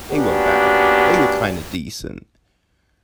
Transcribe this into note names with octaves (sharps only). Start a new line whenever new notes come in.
A#3 B3 C#4 D4 F#4 G4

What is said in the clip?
they weren't bad they were kind of decent